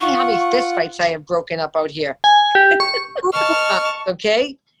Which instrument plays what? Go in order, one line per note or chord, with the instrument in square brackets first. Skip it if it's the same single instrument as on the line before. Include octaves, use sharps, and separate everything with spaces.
[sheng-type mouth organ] F4 F#5 [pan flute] C#6
[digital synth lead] G#5
G4
C#6
[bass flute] D#5 [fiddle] A5 F6 [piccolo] C#6